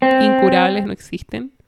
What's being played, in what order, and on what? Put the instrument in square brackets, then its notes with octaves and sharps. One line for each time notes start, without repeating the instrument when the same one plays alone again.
[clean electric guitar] C4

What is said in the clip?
incurables no existen.